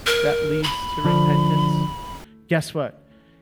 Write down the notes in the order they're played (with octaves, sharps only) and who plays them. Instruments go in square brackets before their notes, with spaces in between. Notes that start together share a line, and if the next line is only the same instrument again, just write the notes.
[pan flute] A#4
B5
[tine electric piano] D3 F3 D4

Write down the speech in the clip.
that leads to repentance. Guess what?